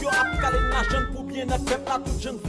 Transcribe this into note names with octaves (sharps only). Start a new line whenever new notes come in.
G5
F5
A4
A4
A#4
A4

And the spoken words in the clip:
yo ap kalen la jen pou bien et pep la tout